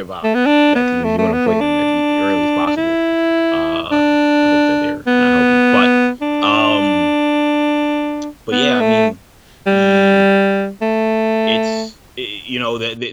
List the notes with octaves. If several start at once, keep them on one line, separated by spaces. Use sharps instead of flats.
A3
B3
D4
B3
A3
A3
B3
A3
D4
D4
E4
D4
B3
D4
B3
A3
G3
A3